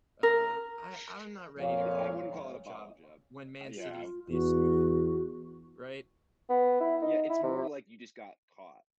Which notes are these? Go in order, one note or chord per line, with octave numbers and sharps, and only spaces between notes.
A#4
F2 A#2 C#5 F5
F4
E2 F#4
B3
E4
D#4
E4
C3